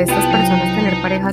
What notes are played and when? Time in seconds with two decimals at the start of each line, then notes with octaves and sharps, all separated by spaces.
0.09 B3 B4 G5 A5
0.31 F#3 D#4 A#5